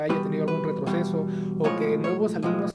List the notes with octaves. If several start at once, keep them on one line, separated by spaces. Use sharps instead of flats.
E2 B2 G3 B4
B4
E2 B2 G3
B1 A2 F3 G#3 C#5
C#5
B1 A2 F3 G#3